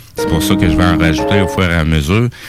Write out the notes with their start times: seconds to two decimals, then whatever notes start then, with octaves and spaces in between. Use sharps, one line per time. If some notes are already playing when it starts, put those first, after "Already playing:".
0.18 G2 D#4 A#4
1.18 C#3 A5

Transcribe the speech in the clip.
C'est pour ça que je vais en rajouter au fur et à mesure.